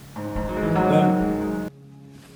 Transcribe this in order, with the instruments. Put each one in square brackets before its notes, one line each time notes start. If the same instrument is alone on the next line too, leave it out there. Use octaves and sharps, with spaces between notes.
[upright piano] G#2
[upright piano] G#2 [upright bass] G#3
[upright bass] F#3
[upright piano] G#3
[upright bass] E3
[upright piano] G#2 [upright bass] F#3
[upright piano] D#3
[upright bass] F#3 [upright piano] G#3
[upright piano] G#3